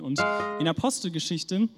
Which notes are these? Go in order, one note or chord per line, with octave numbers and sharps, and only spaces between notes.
G#3 F5
D#5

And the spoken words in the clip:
Und in Apostelgeschichte